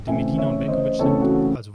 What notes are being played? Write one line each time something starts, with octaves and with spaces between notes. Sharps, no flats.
C#3 E3 A3 C4 E5 G#5
C#5 E5
C5 D#5
C#3 E3 A3 C4 A4 C#5
F#4 A4